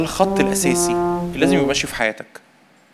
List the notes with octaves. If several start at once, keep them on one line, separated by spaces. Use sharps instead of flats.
G3
F3
C#3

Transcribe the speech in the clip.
الخط الأساسي اللي لازم يبقى ماشي في حياتك.